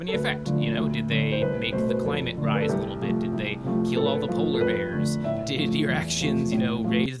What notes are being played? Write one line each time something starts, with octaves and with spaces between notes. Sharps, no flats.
A4
D2 B4
D3 F3 A3
D2
D3 A3
C5
C2 B4
B2 A3 C5
B4
F2 A4
D3 A3
B4
A4
C2 G4
C3 F3 A3
C2
C3 F3 A3
A2 A4
B4
A4
F3 A3
A4
F2 B4
D3 A3
A2 E5
F3 A3
E2
C3 F3 A3
A2
F3 A3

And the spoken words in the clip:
any effect? You know, did they make the climate rise a little bit? Did they kill all the polar bears? Did your actions, you know, raise